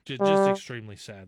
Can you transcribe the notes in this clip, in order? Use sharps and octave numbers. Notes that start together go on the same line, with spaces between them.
G3